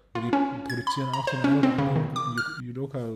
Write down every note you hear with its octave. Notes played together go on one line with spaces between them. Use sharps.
F4
C#4
G#6
B5
A#5
C5
C#4
C4
C#3
D#3
D6
F6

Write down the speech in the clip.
Die produzieren auch den ein oder anderen guten Ju- Judoka.